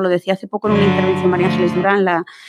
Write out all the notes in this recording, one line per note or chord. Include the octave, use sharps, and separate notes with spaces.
G2 D3 F#3
D3 F3 A3